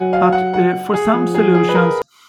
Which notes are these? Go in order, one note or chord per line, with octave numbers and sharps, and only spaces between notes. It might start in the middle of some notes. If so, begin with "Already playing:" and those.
Already playing: F#3 F#5 G#5
F5
F#5
F#5
G#4
F3
G#4
G#4
B4
A#4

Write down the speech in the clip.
But uh, for some solutions